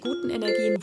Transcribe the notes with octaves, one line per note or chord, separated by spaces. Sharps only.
F4
A4 C5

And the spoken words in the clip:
guten Energien,